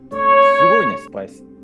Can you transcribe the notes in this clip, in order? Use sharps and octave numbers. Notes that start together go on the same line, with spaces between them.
C#5